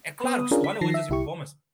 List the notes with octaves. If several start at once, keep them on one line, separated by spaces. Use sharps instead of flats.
B3 B4 D#6
C#4 D4 F4 G#4 A#4
B6
D#3 F3 A5 A#6 C7
E5
C2 E4 G4 C#6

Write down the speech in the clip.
É claro que se tu olha hoje assim, pô, mas